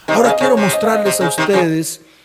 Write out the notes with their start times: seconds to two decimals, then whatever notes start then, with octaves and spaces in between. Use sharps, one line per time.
0.08 C3 D#3 D#5
0.19 F5
0.25 C#3
0.30 D#5
0.41 C#3 C#5
0.57 C3
0.73 D#5
0.84 F5
0.94 D#5
1.05 C3
1.21 C#3
1.38 C3 D#3
1.53 C#3 F3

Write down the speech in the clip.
Ahora quiero mostrarles a ustedes